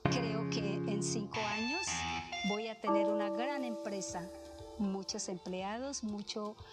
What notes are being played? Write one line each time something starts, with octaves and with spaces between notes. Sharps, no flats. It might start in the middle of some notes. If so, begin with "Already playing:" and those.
C#3 F3 G#3 F4
B2
A5
E2
F5
E4 D5 A5 D6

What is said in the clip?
Creo que en cinco años voy a tener una gran empresa muchos empleados, mucho